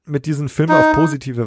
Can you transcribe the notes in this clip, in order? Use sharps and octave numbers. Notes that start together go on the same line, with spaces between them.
D#4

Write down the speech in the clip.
mit diesen Filmen auf positive